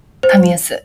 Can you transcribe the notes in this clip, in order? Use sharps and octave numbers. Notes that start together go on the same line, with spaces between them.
C5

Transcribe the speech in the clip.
タミウス。